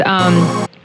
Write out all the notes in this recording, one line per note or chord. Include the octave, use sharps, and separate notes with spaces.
A#2 F3 G#3 C4 C#6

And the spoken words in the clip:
Um,